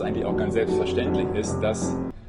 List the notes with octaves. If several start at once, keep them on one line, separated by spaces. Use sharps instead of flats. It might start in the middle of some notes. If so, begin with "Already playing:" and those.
Already playing: F2 D3 F#3 A3
F1
F2 D3 F#3 A3
F1
F2 D3 F#3 A3
F1
F2 D3 F#3 A3
F1
F2 C3
F1
F2 C3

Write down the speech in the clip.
eigentlich auch ganz selbstverständlich ist, dass